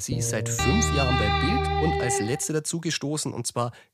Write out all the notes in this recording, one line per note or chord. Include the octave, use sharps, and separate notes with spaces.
A#2
D#2 G4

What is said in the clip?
Sie ist seit fünf Jahren bei Bild und als letzte dazugestoßen und zwar